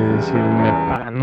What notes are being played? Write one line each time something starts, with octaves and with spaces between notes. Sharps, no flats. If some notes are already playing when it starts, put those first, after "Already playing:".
Already playing: E2 E3 G3
C#3
E3
E2